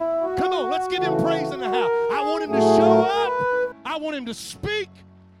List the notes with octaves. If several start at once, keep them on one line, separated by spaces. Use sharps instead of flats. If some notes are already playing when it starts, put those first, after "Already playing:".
Already playing: E4
F#4
C#3 E3 A3
A#4
G#4
A2 F#3 A3 G#4
A#4
A#4
B4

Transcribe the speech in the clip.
Come on, let's give him praise in the house. I want him to show up. I want him to speak.